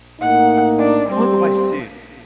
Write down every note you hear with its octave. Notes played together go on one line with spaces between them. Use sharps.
A2 A#3 D#4 F#5
D4
G3 C4